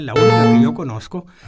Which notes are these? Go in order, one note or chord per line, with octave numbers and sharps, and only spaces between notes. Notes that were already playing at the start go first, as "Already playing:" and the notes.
A#2 A#3 A4